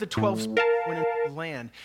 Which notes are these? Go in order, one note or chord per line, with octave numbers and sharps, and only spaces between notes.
A2
A#4 F5 A5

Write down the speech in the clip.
the 12 spies went into the land